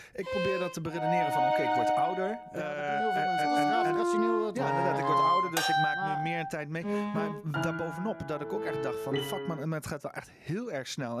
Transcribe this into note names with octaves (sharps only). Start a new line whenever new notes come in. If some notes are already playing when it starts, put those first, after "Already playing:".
C5
D#4 F#5
F#5
D4
F4
C#3 A#4
C6
G5
G#3
E3 F6
A2 A3 A4
C#3 B6 F#7